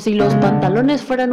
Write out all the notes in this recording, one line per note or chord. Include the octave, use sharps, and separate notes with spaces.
C#3
G#3
D3